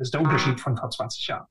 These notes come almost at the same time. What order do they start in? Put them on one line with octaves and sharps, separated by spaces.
D#3 F#3 B3